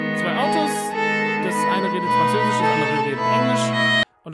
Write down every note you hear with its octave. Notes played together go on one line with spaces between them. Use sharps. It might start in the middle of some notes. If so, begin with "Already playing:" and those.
Already playing: D#3 G#3 B3
G#4
D#3 G#3 B3 A4
B4
B2 A3 D#4 B4
A4
B2 A3 E4 B4
D#5